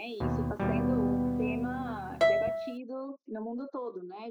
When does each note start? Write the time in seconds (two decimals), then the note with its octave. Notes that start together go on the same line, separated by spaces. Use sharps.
0.20 D#2 B2
0.60 D#2 B2 G3 B3
2.21 E5